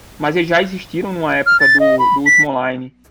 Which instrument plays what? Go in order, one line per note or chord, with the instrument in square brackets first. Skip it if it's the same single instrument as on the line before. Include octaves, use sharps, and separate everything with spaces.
[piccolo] F6
A6
D#5
B5
B6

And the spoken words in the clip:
mas eles já existiram numa época do, do Ultima Online,